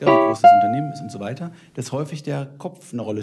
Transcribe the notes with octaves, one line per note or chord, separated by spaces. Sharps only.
E4 G4 C#5
F5